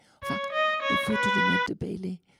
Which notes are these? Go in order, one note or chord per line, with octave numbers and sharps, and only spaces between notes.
C#5
D#5
C#5
B4